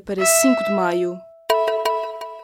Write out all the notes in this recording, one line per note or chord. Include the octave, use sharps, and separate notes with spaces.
E5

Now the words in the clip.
para 5 de maio.